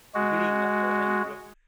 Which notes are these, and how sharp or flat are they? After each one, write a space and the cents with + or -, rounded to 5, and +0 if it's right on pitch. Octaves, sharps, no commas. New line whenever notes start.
G#3 +0 F#4 +0